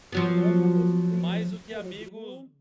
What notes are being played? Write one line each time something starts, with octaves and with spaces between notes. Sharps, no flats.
F3 F#3 B3